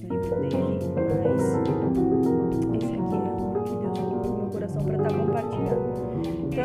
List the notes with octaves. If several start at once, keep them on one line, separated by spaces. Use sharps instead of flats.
F#2 A#4
F3
B4
C#3
F#2 C5
F#2
F3
E2 C5
D#3 B4
C3 B4
F#3 A#4
E2 A4
D#3 G#4
F2 G4
E3 F#4
C3 G#4
F2 A#4
F2
E3
A#2
A#2
F#3
F#3 A4
A#2
A#2
A#2 G#4
A#2
F#3
F#3 G4
A#2
A#2
G2
F3
D3
G2 F#4
G2 G#4
F3 G4
A#2 G#4
A#2 A4
F#3 A#4
F#3 B4
A#2
A#2
E2
F3
C#3